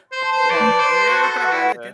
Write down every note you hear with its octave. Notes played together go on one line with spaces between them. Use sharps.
C5 C6
A5
B4 C5
D5 A5
B4
B4 C5
C6
F#4 A5
A4 B4
F#4 F#5
E4 B4